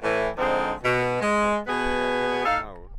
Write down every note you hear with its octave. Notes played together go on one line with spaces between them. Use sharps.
A2 E3
D3 F3 G#3 C4 D#4
B2
G#3
B2 B3 G#4 B4
D#4 A4 F5